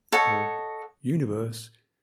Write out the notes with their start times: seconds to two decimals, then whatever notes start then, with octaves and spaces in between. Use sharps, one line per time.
0.12 A4 C#5 D#5 F#5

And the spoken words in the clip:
a whole universe,